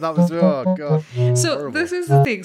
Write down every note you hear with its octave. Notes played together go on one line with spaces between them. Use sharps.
F3
F#3
F#3
D#3
B2
C#3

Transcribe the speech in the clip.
That was oh god. So Horrible. this is the thing.